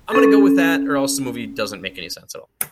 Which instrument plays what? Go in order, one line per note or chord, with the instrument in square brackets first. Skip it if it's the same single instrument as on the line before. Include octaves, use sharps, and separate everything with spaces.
[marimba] C#4 A4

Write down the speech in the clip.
I'm gonna go with that or else the movie doesn't make any sense at all